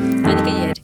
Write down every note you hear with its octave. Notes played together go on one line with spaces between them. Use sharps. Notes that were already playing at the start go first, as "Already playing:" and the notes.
Already playing: A2 G3 C4
F2 D#3 G3